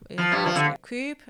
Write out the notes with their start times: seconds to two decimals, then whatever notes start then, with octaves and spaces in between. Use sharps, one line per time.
0.18 F3
0.32 G2 G3
0.46 F3
0.55 D3